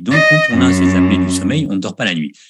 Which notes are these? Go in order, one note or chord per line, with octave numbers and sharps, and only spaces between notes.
D#5
F#2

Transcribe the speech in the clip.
Donc, quand on a ces apnées du sommeil, on ne dort pas la nuit.